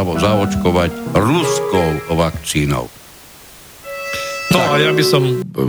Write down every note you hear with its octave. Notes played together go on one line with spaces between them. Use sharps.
D#2 G3 E5 F#5 E6
A#3
F5
C3 E3
G#4 A#4 C#5 B5 D6
E6 G#6 A#6 C7 D7
C#5 E5
A3 D4 F#4 C5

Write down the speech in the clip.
zaočkovať ruskou vakcínou. No tak. a ja by som